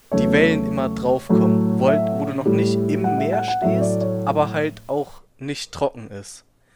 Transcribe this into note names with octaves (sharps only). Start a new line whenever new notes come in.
E2 C#3 F#3 A3 C#5
A2 F#3 A3
E5
A2 G3
F#5
E5
F#5
F#5
A2 F#3 A3 E5
D5
C#5